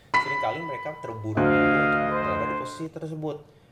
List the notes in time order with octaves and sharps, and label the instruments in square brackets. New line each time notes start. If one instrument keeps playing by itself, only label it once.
[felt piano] B5 B6
[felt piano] D2 [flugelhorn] D#5 [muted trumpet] F5
[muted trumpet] C5